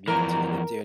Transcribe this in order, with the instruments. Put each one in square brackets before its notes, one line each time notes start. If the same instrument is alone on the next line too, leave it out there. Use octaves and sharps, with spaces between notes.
[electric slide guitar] F2 E3 [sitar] A#4 [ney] A#5